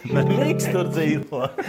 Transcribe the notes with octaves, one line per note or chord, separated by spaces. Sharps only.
C#3 F3 G#3 G4 A4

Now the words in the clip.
Ne, Miks tur dzīvo.